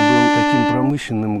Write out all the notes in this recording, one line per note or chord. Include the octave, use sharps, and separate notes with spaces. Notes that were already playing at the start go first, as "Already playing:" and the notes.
Already playing: D4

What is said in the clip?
был таким промышленным